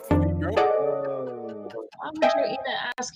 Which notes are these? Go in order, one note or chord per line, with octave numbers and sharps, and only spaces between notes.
F2 D#3 F3 D4
G#4 A4 D5 D#5 F#5 D6
D#5 E5 G5 G#5